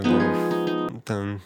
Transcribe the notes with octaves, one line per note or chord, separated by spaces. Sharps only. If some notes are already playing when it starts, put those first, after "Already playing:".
F3 G#3 B3 D#4
G#4
D#4
D#4